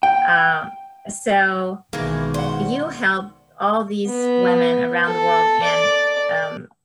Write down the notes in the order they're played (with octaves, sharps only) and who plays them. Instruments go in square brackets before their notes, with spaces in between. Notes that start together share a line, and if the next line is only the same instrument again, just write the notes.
[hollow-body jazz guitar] G5
[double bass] B1 B2 [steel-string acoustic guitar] D#3 G#3 [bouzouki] E3 A#3
[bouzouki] C5 [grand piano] D5 F#5
[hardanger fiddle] B3
A4
D5